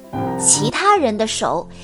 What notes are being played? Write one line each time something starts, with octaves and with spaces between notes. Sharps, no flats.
C2 C3 F3 G5
A#5
A5
D3 G3 A#5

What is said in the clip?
其他人的手